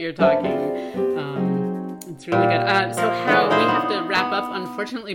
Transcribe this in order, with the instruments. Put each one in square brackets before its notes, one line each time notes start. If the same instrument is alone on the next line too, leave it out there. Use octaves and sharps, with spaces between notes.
[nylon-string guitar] C#4 D4 A4 B4 C5 E5
C4 F4 F#4 G#4 D5
B3 C4 G4
F#3 C4 D#4 F#4 G#4
[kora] A#2 G3
F3 A#4
D3 E3 G#3 C#4
A#2 D#4 E4 C5
B3
B3